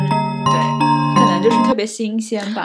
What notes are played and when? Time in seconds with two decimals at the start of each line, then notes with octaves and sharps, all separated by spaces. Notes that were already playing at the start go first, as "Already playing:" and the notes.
Already playing: D3 A#5
0.11 A#3 A#5
0.46 D3 C6
0.80 D4 A#5
1.16 G3 C6
1.50 A#3 A#5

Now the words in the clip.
对。可能就是特别新鲜吧。